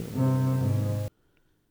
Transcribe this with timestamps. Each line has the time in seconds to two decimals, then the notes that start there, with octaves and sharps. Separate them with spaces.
0.15 C3
0.58 G#2